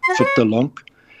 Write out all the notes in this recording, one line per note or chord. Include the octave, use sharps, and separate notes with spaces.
C6
F#4
A5
C5
C#5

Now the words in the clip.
vir te lank